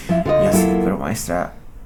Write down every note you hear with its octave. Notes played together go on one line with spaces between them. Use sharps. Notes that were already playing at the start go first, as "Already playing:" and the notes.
F3 E4
D3 F4 D#5
F#3 A#3 E4 F4 A4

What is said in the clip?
Y así, pero maestra,